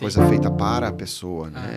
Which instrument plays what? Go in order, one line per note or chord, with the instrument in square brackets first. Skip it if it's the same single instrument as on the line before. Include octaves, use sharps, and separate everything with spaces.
[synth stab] F2 D3 F3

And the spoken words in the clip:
coisa feita para a pessoa, né?